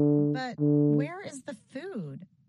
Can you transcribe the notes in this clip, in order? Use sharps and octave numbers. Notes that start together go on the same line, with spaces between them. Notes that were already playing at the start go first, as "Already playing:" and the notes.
Already playing: D3
D3